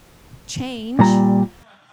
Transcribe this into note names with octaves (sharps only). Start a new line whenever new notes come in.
A#2 G3 A#5